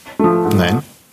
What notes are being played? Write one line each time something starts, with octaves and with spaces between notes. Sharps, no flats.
F3 A3
G#2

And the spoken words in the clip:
Nein.